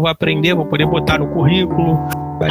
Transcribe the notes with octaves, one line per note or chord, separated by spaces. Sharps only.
G3
D4
D2
D4
E2
D3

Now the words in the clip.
vou aprender, vou poder botar no currículo, vai